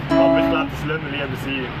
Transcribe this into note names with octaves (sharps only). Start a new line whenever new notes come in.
D3 E3 C#4 E4